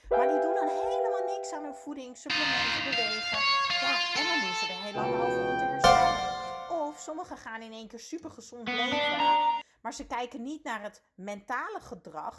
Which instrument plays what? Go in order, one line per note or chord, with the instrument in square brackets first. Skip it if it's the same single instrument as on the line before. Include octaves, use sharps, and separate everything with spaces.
[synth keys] G4 B4 E5 F5 G5 G#5
[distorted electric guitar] D#4 F4
F5
C#5
F4
A4
[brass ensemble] C#2 E3 G5 [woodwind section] B2
[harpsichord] C5 D5 F5 F#5 C6
[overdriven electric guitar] B3
D4
A#5